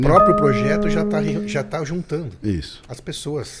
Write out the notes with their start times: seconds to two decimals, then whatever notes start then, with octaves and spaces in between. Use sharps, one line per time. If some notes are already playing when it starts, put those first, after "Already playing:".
0.16 G#3 D#5 D#6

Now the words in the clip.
próprio projeto já está já tá juntando Isso, as pessoas.